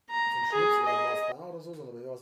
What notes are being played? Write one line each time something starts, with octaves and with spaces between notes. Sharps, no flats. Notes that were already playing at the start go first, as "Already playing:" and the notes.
A#5
G#4
D#5